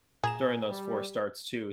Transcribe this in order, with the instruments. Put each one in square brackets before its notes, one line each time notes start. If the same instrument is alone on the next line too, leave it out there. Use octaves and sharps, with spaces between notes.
[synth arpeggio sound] A#2 A#5 E7 [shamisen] G#4
[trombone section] G3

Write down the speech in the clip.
during those four starts too.